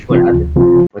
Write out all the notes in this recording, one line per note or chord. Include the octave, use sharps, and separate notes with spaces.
C3 F3 C4 F4
D2
C3 F3 C4 F4